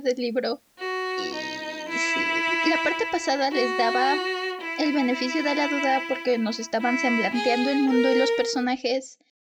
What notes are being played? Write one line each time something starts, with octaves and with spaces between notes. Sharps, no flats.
F#4
D#4
E4
F#4
E4
E4
G#4
A#4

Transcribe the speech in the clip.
del libro y sí, la parte pasada les daba el beneficio de la duda porque nos estaban semblanteando el mundo y los personajes.